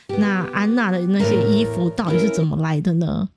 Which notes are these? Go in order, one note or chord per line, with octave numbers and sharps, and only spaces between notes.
B3 G4
E2 A2 C#3 A3 A#4 A#5
C#4 E4 A#4